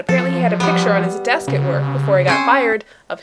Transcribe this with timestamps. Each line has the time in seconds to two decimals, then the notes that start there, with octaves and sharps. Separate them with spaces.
0.09 F3 A4
0.60 G3 B3
1.48 C#3
2.27 C4 C#4 C5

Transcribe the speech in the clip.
Apparently, he had a picture on his desk at work before he got fired of